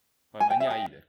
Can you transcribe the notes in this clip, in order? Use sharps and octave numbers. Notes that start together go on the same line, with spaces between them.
G#5
G5
E5
D#5 G5